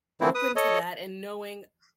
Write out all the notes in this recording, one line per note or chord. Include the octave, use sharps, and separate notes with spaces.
D3 E3 F3 A3 C4 E4
B4 D#6
A4 C#5 D#5